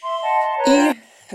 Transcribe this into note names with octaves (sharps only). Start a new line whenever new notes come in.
E5 C6
D#5 F#5 A5
A5 C6
B4 C#5 A#5
F4 D5 G5 C6